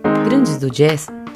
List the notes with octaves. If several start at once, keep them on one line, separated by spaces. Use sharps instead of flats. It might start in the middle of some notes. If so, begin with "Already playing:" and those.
D#3 G#3 C4 D#4